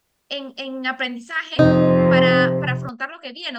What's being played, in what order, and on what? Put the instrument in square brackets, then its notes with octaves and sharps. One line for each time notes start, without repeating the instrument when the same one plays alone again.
[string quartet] F2 [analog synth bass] C3 [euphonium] C4 [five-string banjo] D#4